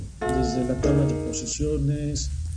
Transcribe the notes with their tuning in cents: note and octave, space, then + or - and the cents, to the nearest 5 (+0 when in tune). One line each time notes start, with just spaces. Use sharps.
F4 +45 A4 -40 E5 +0
A#3 +0 D#4 +0 G#4 +0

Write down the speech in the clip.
desde la tabla de posiciones,